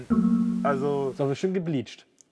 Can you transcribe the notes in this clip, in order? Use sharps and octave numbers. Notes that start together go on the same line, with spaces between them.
F#3 A3 A#3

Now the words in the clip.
Also, So schön gebleached.